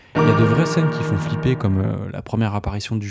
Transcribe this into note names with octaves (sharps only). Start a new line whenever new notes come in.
A#1 D#3 A#4 D6